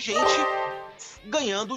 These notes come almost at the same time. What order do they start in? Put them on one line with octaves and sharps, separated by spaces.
D5 D#5 A4 G4 C5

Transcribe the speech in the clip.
gente ganhando